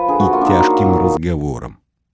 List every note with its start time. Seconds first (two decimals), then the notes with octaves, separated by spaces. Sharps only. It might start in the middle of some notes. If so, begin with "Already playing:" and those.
Already playing: F3 B4
0.08 D3 G#4
0.20 F#4
0.33 A#3 F4
0.41 D4 D#4
0.59 F#3
0.84 A#2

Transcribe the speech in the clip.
и тяжким разговором.